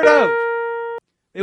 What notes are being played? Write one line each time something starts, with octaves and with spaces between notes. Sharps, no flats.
A#4